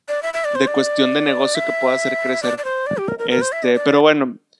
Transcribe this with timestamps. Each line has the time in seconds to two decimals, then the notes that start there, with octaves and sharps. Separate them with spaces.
0.09 D5
0.23 E5
0.34 E5
0.45 D5
0.55 C5
0.67 D5
1.55 E5
2.43 D5
2.58 D5
2.65 C5
2.86 D5
2.98 G4
3.08 A#4
3.19 A#4
3.31 A#4
3.41 C5
3.52 E5
3.64 D5
3.75 D5